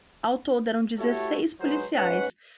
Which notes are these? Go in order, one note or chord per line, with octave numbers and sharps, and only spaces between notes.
A3 E4 F#4 G4 A4 C#5
F#3 G#3 B4 C5
G#2 C#4 B4 C#5 F#5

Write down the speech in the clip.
Ao todo eram 16 policiais,